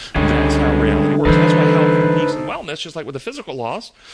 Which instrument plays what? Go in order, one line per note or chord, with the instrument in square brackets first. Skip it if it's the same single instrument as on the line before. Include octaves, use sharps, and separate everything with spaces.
[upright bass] C#2 [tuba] D3 [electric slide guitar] G3 G#3 C#4
[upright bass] E3 G3 [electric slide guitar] D#4 A4 C5 [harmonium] B4